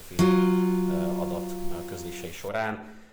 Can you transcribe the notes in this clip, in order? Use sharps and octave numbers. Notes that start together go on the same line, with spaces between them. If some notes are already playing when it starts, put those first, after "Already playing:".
F#3 F4